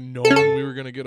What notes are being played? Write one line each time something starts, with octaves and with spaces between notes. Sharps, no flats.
A4
C#4
A4